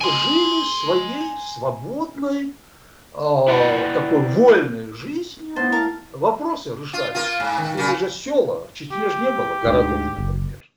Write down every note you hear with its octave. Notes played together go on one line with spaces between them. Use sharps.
G#5 C6
E4 B4 D5 F#5 G5
A2 B3 C5 A6
A#4 F5 A5
F4
A#3 F4
G#2
D#3
A#2 C#3 A#3
G4
D2 G#2
F#1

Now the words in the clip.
жили своей свободной, а, такой вольной жизнью, вопросы решались. Были же села, в Чечне же не было городов, например.